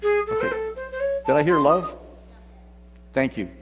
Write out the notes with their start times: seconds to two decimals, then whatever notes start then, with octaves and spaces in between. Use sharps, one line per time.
0.03 G#4
0.27 A4
0.41 C5
0.52 A4
0.76 C5
0.92 C5
1.00 C#5
1.25 A5
1.49 C6
1.68 D#6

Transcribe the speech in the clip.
Okay. Did I hear love? Thank you.